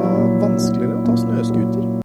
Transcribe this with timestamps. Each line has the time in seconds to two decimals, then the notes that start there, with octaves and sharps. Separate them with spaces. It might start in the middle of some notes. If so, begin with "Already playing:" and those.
Already playing: A#2 F#3 E4
0.13 A#2
0.58 F#3
1.04 A#2
1.50 F#3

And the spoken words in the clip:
da vanskeligere å ta snøscooter